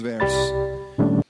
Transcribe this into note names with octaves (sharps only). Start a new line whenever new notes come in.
C2 G4 D5 B5 A6
A#2 D#3 G3 A3 C#4 D4